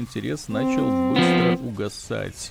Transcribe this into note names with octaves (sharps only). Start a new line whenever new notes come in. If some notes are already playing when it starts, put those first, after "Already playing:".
C4
F3 B3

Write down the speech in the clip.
интерес начал быстро угасать.